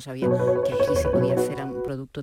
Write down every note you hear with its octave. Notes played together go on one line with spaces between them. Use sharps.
B2 F#3 B4 C#5
B4
C#5
B4
C#5
B4
C#5
B4
C#5
B4
B2 F#3 C#5
B4
C#5
F#4 B4